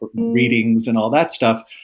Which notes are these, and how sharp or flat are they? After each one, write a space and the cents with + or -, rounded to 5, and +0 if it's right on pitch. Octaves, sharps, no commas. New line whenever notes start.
A#3 -10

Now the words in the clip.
readings and all that stuff